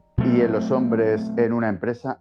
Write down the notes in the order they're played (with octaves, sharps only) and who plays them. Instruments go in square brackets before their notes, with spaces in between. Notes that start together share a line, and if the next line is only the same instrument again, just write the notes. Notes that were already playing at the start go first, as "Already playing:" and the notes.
[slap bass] B2 F#3 A3 C4